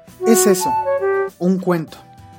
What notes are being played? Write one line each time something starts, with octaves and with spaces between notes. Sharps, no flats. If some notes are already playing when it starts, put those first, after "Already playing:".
F#4
A5
C#5
G4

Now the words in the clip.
es eso, un cuento,